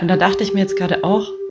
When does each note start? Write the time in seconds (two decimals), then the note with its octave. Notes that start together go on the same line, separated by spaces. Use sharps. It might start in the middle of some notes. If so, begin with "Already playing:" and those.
0.12 G4
0.56 G4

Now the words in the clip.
Und da dachte ich mir jetzt gerade auch,